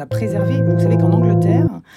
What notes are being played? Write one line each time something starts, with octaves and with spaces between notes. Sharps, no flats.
A2 C5
E3
C5
A2
E3 F4
E3
F4
E3
A2 F4
A2
E4